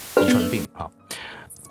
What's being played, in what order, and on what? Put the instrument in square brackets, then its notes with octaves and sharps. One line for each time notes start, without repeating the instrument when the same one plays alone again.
[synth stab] D4 [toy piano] B4
[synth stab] B3
A3